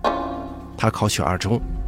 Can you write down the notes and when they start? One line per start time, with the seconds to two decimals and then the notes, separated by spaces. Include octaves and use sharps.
0.04 E3 C#4 F4